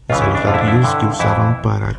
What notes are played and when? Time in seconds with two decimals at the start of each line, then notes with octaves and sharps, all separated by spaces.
0.10 C#2 C#3 E3 F4
0.22 E4
0.35 D4
0.47 F2 D3 F4
0.54 E4
0.61 D4
0.68 E4
0.83 G2 D3
1.19 F2 E3 E4